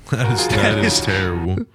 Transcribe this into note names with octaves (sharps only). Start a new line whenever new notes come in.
D#2 C#3 F#3 F#4 A#4
F4 G#4
C#4 F4
D#4
D#2 C#3 F#3 D#4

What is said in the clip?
That is that is, is- terrible.